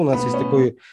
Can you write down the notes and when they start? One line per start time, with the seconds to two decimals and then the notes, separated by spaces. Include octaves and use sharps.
0.13 B1 B2 A3 B3 D4
0.34 C#4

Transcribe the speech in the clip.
У нас есть такой